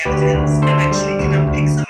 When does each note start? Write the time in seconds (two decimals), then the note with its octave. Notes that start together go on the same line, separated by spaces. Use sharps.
0.05 D2 G4 B4
0.34 D2
0.62 D3 A4 C5
0.91 G3
1.19 D2
1.47 D2